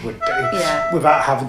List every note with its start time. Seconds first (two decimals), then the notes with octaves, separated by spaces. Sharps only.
0.22 E5
0.31 F#5
0.42 E5
0.53 E5
0.63 E5
1.05 E5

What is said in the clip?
would do Yeah. without having